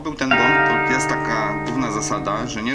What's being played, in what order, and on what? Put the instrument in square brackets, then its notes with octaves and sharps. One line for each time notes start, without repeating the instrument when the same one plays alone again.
[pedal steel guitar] D3 D#4 G4 F5